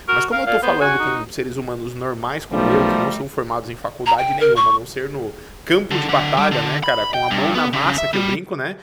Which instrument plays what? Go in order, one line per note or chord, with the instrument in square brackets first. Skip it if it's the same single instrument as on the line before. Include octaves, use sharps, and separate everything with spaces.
[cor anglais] F#4 [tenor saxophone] A#4
[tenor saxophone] A#4 [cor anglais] F5
[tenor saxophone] A#2 [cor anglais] F5
[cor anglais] B3 [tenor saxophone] C5
[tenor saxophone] F#4 [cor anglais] G#5
[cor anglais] D#4
[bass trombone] B1 [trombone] F3 [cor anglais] G3 [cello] A3 A#4
[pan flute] A#5
G5
A#4
C#6
[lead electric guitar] D3
D3
G3
D3
B5
G5
G2
B3
C#3
C#3
E5
G3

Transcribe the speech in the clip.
Mas como eu estou falando com seres humanos normais como eu, que não são formados em faculdade nenhuma, a não ser no campo de batalha, né, cara, com a mão na massa que eu brinco, né?